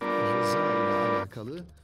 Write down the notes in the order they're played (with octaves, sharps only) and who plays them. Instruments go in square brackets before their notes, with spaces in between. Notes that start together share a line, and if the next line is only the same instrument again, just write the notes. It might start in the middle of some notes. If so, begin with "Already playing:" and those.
[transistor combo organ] G3 B3 D4 F4 A#4 D5